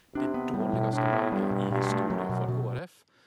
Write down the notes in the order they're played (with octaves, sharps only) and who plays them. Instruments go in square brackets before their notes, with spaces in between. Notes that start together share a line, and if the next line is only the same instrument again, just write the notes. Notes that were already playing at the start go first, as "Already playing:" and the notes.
[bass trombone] C3 [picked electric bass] D4
[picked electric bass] B3
[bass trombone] A2 [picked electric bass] G3
[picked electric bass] B2
[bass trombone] A2 [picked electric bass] D4
[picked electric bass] B3
[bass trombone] G2 [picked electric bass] G3
[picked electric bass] B2
[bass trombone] G2 [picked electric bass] B2
[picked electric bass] A3
[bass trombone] F#2 [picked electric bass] F#3
[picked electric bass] B2
B2